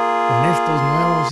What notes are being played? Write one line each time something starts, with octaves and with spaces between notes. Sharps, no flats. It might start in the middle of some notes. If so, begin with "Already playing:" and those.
Already playing: A#3 F4 G#4
C6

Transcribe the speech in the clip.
con estos nuevos